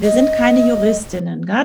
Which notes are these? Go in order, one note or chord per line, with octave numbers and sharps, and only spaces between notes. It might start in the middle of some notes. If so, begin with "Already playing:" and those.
D#5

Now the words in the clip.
Wir sind keine Juristinnen, gell?